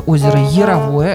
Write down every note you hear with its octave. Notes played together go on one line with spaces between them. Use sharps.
G#3
A3